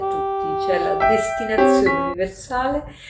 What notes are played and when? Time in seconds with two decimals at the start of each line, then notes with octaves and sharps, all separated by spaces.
0.01 G4
1.00 E5 G5
1.58 C4 G4 C#5
1.86 C#4 B6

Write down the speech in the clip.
tutti, cioè la destinazione universale